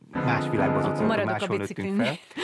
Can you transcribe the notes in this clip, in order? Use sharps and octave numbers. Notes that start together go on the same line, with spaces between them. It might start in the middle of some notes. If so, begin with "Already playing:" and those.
F2 D3 F3 G#3 B3
F2 D3 F3 G#3 B3
D#3 G3 C4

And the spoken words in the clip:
más világba a máshol nőttünk fel.